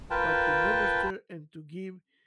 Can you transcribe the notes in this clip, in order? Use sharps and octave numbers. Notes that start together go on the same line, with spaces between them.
F4 A#4 B4 G5 A5